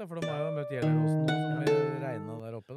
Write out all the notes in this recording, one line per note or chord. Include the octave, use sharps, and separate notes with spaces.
D5
D#3
F#5
A4